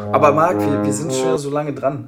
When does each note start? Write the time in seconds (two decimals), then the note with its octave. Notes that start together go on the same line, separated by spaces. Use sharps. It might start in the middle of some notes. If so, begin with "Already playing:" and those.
Already playing: G#2
0.49 G#2
1.04 C3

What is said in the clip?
Aber Marc, wir, wir sind schon ja so lange dran.